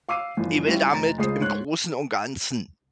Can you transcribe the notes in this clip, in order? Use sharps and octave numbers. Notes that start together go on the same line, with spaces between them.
F5 D6 E6 C7 D#7
G1 E3 F3
G3 C#4 E4 F4
F1 A#5 A6 A#6
C#2 C#3 G#3 C5 D#6 C7
G#2 C#5 F#6